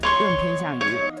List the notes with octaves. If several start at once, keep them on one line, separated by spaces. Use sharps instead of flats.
C#5 C6 C#6
C#5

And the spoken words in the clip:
更偏向于